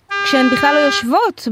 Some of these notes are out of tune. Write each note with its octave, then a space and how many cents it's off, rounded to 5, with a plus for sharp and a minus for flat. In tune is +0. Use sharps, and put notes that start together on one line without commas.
G4 +35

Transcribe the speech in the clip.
כשהן בכלל לא יושבות